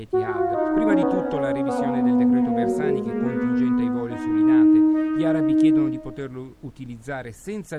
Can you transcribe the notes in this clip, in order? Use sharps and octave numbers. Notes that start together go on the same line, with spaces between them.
F#4
F4
D#4
D#4
C#4
B3
C#4
C#4
B3
A#3
B3
B3
A#3
F#3
G#3
A#3
B3
D#4
D#4